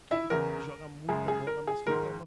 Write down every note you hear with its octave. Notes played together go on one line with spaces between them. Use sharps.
E4 E5
E2 C#3 E3 A#4
F#2 C#3 G#3 G#4
G#4
A#4
G#4
G#2 D#3 G#3 A#4